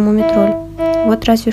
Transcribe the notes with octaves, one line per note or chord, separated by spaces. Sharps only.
E4
E4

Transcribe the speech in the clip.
Мумитроль. «Вот разве